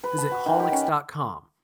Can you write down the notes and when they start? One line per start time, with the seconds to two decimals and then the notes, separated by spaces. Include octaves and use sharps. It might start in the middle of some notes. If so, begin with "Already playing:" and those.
0.04 B4
0.18 A5
0.32 F#4
0.46 D#3
0.60 G4
0.72 C#4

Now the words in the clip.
visit haulix.com.